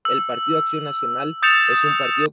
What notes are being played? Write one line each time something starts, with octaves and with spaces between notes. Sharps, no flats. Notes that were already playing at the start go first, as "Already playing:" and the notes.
E6
D#6 G6 A6 C#7 E7 F7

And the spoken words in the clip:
El Partido Acción Nacional es un partido